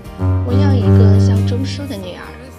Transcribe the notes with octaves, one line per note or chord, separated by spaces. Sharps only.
F#2
G2
G2